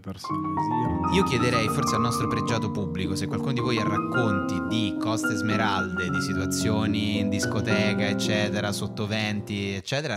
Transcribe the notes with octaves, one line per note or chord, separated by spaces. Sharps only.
C6
D#3 C#6
C#6
D#3 A#5
A5
F2
D#6
F2
D#6
D3 E6
D#6
A#3 D#6
D6
C6
A#3 C#6
D6
D3
C6
A#3 B5
A#3
D3
A#3
G#2 C6
C6
E3
D#6
C4 F6
C4
D#4
D#4
B3 F6
G3 E6
F#3 F6
F6
C#3 E6
F6
F#2
F#2
D4
B3
A#2 F#6
G3 F6
C4
F3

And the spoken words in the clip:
persone. Io, non- Io chiederei forse al nostro pregiato pubblico se qualcuno di voi ha racconti di Coste Smeralde, di situazioni in discoteca, eccetera, sottoventi, eccetera,